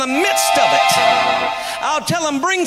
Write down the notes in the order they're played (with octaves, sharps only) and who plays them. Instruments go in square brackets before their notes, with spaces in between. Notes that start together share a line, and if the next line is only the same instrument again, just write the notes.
[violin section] E5 F5 G5 A5 C6 D#6